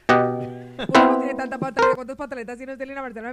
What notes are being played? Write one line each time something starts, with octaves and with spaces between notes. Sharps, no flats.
B2 G4 D#5 F#5
B3 C4 E4 B4 C5
A#4 C5